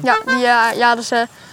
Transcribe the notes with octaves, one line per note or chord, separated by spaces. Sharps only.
A4
C5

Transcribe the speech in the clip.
Ja, die, eh, ja dat, is, het